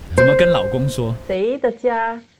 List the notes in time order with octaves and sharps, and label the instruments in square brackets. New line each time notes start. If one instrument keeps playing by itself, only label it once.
[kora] C5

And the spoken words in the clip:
怎么跟老公说？谁的家